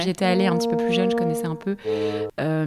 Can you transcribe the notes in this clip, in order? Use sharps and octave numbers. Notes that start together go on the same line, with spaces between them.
A#3
G#2 A4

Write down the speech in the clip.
j'étais allée un petit peu plus jeune, je connaissais un peu, euh,